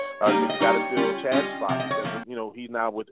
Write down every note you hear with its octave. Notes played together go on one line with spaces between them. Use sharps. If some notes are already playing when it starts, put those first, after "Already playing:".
Already playing: C#5
G3 A#3 D#4
D#5
G3 A#3 D#4 C#5
G3 C#4 F4
G3 C#4 F4 D#5
C3 F3
D#5
C#5
C3 F3 A#3